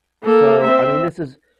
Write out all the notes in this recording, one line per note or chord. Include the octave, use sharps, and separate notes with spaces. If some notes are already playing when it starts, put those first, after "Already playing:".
A#3 A4
C4 E5